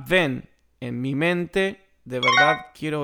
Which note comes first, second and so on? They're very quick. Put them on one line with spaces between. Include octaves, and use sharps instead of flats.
C#6 C6 A#6 F#5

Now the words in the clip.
ven, en mi mente, de verdad quiero